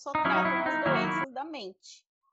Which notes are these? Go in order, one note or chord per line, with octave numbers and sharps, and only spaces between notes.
D#4
F#3 C#4 E4
D#4
E4
D#4
D#3 F#3 A#3 E4
F#4
E4